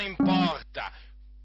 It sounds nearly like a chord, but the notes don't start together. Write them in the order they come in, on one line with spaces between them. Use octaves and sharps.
C#4 G3 F3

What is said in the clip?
importa.